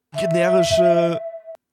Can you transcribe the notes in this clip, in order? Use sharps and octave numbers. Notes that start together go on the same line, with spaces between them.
E5